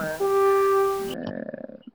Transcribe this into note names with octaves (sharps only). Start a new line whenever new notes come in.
G4